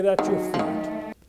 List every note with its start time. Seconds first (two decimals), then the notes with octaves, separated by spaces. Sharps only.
0.19 D#3 F#3
0.54 F3
0.59 D#3 A3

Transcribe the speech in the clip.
it at your feet.